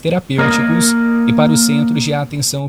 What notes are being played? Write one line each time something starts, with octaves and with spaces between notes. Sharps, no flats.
A#3 A#4 C#5 D#5